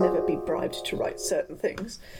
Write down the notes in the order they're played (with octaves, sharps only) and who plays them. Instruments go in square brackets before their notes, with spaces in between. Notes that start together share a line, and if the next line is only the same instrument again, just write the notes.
[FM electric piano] F4 F#4 G#4 C5 D5 D#5